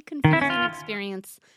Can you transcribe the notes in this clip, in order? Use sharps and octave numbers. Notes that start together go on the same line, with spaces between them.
D#3
E4
C#4
F4